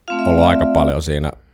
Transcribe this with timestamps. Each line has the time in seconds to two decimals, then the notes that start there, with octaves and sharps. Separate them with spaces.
0.08 A3 C4 F4 F5
0.19 E5
0.30 D5
0.41 E5